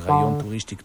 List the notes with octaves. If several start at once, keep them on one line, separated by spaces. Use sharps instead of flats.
D3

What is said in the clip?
rayon turistico